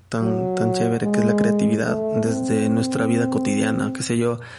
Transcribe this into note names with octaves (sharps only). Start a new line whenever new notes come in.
F#3
G#3
A3
C4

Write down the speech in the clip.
Tan, tan chévere que es la creatividad desde nuestra vida cotidiana. Qué sé yo,